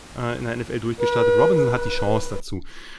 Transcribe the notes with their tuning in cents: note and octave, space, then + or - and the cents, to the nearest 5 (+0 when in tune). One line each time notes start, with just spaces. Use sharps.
B4 -45
B4 -5